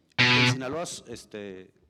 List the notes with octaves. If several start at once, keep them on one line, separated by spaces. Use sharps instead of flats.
B2